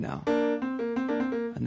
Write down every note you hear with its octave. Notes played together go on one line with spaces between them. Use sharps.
A#3 D4
C4
A#3
C4
A#3 D4
C4
A#3